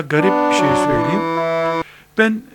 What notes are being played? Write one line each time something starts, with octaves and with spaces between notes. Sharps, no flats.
B3 D4
F#3
D3
E3
E4